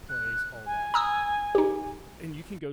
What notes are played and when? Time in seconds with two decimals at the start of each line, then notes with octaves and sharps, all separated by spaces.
0.09 F#6
0.66 G#5
0.94 A#5 D#6 E6
1.55 D#4 G4